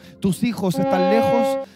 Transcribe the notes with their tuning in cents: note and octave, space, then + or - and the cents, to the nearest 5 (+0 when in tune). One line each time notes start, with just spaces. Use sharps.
C#4 -40